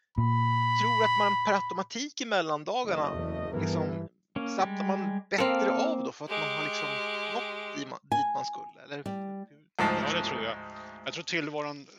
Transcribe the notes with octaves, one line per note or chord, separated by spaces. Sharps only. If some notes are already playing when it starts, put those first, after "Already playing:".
A#2 B5
F#1 A3 D#5
E2
G2 E3 B3 A4 A#4
A#3 C#4
G3 G#3 G4
A#3 C4 A4 F5
G#3 G4
G#5
G3
D2 G#2 F3 A5